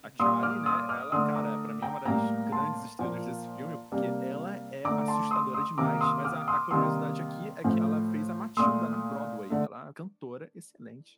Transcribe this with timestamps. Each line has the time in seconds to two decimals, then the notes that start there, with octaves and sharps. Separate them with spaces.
0.19 A#2 G3 A#3 C6 D#6
0.43 D6 F6
0.66 C6 D#6
0.89 D6 F6
1.12 D3 A3 C6 D#6
1.35 A#5 D6
1.82 G5 A#5
2.05 A2 G3 A#3 G5 A#5
2.52 A5 C6
2.99 A#2 F3 A#3
3.92 C3 G3 A#3
4.85 D3 A3 A#5 D6
5.08 A5 C6
5.31 C6 D#6
5.54 C6 D#6
5.77 C3 D#3 A#3 A#5 D6
6.01 C6 D#6
6.24 D6 F6
6.48 C6 D#6
6.71 C3 D#3 G3 A#3 C6 D#6
7.64 A2 F3 A3
8.57 A#2 A3 C6 D#6
9.50 D3 A3